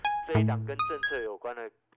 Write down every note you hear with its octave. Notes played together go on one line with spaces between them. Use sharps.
G#5
A2
D#6
G#6